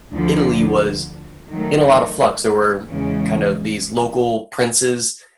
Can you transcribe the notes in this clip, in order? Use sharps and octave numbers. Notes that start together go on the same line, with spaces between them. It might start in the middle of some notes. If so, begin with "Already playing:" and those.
D2 D3 F3
D#3 F#3 A3
E2 C#3 E3 G#3 C#4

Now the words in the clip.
Italy was in a lot of flux. There were kind of these local princes